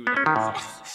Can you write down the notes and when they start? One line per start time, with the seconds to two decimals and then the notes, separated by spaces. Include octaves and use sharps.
0.07 B3
0.17 C#4
0.26 D#3
0.36 A2